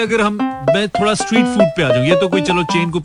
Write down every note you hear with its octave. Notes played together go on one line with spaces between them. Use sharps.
C4
E5
F5
G4
B3
E5
D#5
C#5
D4
A5
G3